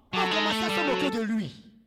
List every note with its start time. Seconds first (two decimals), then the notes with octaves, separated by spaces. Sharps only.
0.13 F#3 A4
0.32 G#3
0.51 A3
0.70 G3
0.89 F#3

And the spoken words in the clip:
ont commencé à se moquer de lui.